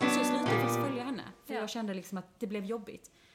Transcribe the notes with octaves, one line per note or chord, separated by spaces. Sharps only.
F#3 B3 D4
A#2 G3 B3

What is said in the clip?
Så jag slutade faktiskt följa henne. För Ja. jag kände liksom att det blev jobbigt.